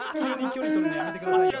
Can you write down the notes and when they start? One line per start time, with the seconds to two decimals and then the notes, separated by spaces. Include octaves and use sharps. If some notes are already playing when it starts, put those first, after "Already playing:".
0.14 D#4
0.20 C4
0.42 C4
0.62 D#4
0.84 E4
1.26 F#4